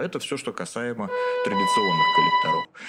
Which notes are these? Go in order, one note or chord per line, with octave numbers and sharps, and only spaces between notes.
B4
B5